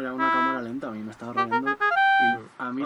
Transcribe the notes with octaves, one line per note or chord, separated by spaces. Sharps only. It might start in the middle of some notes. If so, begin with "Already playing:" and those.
E4
G4
A#4
G#4
G#4
F5
G5